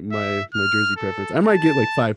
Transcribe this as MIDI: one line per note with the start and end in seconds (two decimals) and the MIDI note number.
0.12 0.43 76
0.54 0.94 89
0.97 1.32 69
1.45 2.07 81